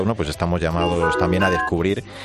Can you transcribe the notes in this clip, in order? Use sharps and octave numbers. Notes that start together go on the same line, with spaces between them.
D4 F4 A4 G#5 F7
A#4 B4 G#5 B5 D#6 F#6
D#4 F#4 B4
C6 G6 F7
F#5 C6 G#6